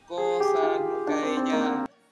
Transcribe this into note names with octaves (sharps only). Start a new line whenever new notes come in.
G#4
G4
F4
D4
C4
C4
A#3